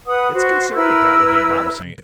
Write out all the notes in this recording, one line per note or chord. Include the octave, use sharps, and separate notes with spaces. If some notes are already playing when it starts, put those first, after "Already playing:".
B4 F#5 D#6
F#4 C5
E4 A#4 B4 E6